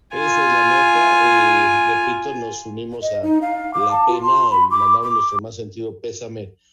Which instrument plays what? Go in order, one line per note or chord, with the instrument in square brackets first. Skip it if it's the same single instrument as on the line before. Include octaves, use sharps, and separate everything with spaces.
[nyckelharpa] F4 G#5
[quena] D#5
D#4
F5
D6
A5
F4
C6
B5
D6
D6